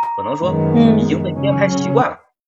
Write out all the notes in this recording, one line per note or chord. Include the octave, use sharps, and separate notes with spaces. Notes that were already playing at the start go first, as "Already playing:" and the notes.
Already playing: A#5
F#2 D#3 G#3 B3
C#3 F#3 C#4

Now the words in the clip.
可能说，嗯，已经被编排习惯了。